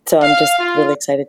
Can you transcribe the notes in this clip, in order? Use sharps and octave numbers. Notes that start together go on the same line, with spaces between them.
F5
F4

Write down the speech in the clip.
so I'm just really excited